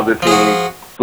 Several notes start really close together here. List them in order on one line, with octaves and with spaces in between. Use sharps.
F3 G#4 F#4